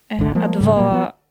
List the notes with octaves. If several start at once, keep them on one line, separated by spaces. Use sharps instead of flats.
G#1 C#2 D3
F3 G#3 A#3
G#2 C#3 G3 G#3
A#2 F#3 A#3
F3 A3 B3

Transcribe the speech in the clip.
Eh, att vara